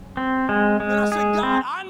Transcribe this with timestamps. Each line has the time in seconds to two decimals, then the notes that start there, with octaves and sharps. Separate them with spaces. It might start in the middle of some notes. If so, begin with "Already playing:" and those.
0.17 C4
0.49 G#3
0.80 G#3
1.12 G#4
1.43 C4